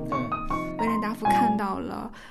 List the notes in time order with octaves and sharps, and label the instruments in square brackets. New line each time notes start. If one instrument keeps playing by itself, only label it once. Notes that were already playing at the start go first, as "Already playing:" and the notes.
Already playing: [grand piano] C3 D#3 A#3 D#4
[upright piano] C#6
D#6
[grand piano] C3 F3 C4 D#4 [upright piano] C#6
[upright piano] A#5
C6
[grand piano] A#2 G3 C4 F4 [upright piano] G#5